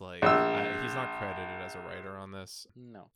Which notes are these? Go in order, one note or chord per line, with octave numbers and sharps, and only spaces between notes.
A#1 E6